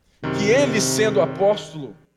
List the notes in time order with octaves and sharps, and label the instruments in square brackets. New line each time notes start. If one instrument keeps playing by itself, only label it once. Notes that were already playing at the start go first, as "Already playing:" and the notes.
[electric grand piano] F#2 D#3 [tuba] C3